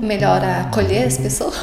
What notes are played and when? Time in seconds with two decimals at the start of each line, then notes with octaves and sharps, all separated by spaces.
0.20 C#3
0.44 C3
0.69 A2
0.81 F#2
0.94 C3
1.05 C3
1.19 C3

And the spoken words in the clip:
melhor acolher as pessoas.